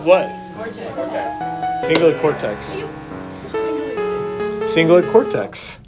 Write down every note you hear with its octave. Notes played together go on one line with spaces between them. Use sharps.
F#3 G#5
G#2
D#4 E5
G#5
E3 F#5
F#5
C#3 B4
C#2
D#3
F#2
E4 A4
F#3 G#4
A3 G#4
A4
A3
G#4
G#4